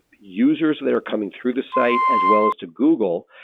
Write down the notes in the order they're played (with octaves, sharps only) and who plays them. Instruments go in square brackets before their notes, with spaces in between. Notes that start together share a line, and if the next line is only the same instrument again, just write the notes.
[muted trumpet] C6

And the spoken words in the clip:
users that are coming through the site as well as to Google